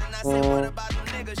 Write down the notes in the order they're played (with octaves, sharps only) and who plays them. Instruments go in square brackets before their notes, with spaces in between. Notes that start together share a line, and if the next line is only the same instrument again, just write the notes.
[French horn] C#3